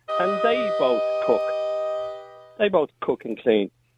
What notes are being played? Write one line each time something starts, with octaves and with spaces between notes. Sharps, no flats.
G4 B4 D#5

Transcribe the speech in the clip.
And they both cook. They both cook and clean.